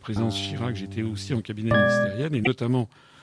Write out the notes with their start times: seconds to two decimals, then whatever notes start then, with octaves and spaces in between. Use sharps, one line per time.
0.16 G2
1.71 B2 G#3 B3 D5 G#6